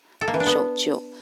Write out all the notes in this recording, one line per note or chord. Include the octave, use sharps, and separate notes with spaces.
A4
A#3
E3
D4
B3